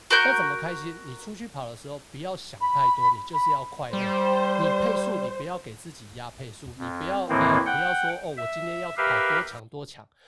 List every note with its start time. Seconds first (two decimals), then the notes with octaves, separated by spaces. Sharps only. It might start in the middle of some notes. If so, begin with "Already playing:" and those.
0.10 F#4 A#4 G6
2.60 B5
3.33 B5
3.93 G3 C5
6.78 F2
7.29 D#2 A2 D#3 E3 A#3 C4
7.66 F#5 G5
8.37 E5
8.97 G4 A#4 B4 E5 F5